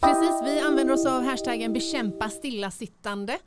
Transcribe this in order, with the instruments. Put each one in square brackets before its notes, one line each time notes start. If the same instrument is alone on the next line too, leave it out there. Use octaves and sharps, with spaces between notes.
[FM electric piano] E4 G4 D#5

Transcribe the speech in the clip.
precis. Vi använder oss av hashtaggen bekämpa stillasittande.